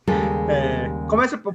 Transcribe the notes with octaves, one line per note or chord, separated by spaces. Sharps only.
D#2 C#3 G3 G#3 A4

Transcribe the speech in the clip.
É, começa